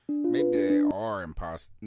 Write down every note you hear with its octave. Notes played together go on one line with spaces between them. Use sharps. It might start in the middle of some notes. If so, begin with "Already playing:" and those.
D4
F4
B4
D4
D4